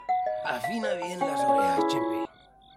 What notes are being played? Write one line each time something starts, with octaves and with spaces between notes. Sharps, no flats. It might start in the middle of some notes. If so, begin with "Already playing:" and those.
Already playing: B5
F#5
D#5
A5
F5
C5
A5
C#4 G5
D5
C#4
B4
E4 G#4
F4